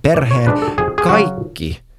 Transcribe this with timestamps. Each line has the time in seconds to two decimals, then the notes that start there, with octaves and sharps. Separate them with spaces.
0.15 A2 D5
0.31 C#5
0.47 F3 G#3 D4 B4
0.62 A4
0.78 F2 G#4
0.98 G#4
1.09 C#3 F#3 C#4 F#4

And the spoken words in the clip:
perheen. Kaikki